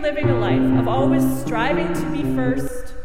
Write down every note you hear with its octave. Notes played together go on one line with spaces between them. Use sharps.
A#2
C3
A#2
C3
D#3
F3
D#3
C3
C#3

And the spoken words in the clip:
living a life of always striving to be first,